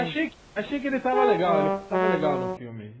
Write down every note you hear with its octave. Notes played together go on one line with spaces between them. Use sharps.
G#4
G3
F#3
F#3